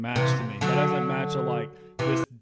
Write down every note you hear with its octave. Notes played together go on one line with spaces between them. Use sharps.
C3 E3
D3 F#3
C3 E3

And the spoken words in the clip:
match to me. That doesn't match a like this.